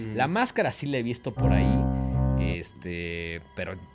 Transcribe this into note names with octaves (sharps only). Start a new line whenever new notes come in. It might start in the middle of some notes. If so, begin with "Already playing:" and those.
C2
C2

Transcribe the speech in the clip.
La máscara sí la he visto por ahí, este, pero